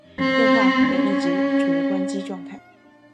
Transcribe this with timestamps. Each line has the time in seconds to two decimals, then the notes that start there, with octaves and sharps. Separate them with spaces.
0.20 C4
0.88 C#4